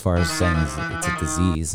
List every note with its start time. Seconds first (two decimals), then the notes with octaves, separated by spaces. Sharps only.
0.16 E3
0.29 D#3
0.41 F3
0.54 E3
0.66 C3
0.78 E3
0.91 E3
1.02 F3
1.15 D#3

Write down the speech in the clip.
far as saying is it's a disease,